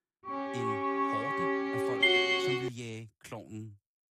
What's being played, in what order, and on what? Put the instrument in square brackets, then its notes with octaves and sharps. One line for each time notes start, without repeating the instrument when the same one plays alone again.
[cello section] C#4 G4 [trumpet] C#6
[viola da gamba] F#4 [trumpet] C#5 [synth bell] C7 G7